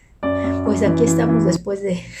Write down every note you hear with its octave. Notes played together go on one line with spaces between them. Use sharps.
F#2 D5
F#2
F#2
E3
E3
E3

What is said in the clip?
Pues aquí estamos después de